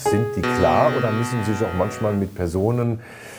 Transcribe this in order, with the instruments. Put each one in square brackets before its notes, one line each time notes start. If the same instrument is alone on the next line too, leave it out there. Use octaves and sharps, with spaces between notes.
[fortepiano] G#4
[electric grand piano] B2